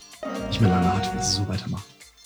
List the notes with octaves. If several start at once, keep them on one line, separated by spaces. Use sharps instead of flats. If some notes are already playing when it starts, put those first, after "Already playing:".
G3 A#3 C4 C#4 D#5
A#2 F#3 F#4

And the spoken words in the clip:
nicht mehr lange hat, wenn sie so weitermachen.